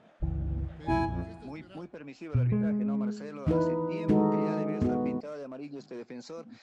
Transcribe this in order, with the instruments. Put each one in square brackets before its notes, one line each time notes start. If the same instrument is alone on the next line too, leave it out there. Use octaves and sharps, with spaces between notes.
[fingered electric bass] G1 C#2 E3
[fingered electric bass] C2 F2 B2 [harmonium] E4 G#5
[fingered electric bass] A#1 [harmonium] F2
[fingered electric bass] B2
G#3
[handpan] E3 D#4 E4 B4
D#3 G#3 D#4 F#4 A4
B3 F#4